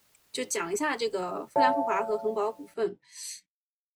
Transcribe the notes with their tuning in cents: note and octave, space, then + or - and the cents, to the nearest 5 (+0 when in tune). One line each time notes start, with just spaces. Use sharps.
C#5 +30 E5 +45 A5 +0